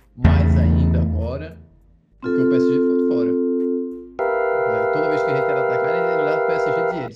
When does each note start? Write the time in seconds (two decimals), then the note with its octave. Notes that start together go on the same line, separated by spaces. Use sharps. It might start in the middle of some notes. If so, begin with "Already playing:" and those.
0.24 E2 C#3 A3
2.23 C4 F4 A4
4.19 G4 A#4 B4 E5 F5